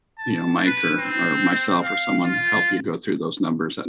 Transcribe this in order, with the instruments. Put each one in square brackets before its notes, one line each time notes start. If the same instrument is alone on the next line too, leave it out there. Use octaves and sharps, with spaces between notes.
[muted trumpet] A5
B4
C4
F5
F4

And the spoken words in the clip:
you know mike or or myself or someone help you go through those numbers that